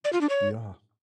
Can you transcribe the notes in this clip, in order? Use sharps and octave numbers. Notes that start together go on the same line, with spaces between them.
D5
F4
D4
C#5